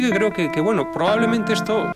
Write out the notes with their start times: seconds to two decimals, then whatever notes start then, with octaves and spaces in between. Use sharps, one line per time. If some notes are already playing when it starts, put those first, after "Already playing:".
Already playing: F3
0.12 E4
0.31 E4
1.08 D3 F3 A3 F4
1.37 F4
1.66 F4